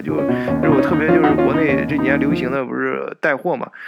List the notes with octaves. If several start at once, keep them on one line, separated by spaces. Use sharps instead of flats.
C#2
C#4
B2
D#2 C#4
C#4 F4
C#3 D#4
C#4
D#2
D#4
F3 C#4 F4
D#4 F#4
D#2
C#4 F4
C#3
D#4
D#2 C#4
C#3
D#4
D#2
F3